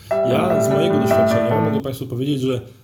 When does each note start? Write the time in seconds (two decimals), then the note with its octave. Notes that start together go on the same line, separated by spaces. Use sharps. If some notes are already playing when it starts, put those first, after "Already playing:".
0.11 G3 E5
0.31 A2
0.50 G3 E5
0.71 G3
0.90 A2
1.11 A2 E5
1.31 A2 D5
1.51 A2 A4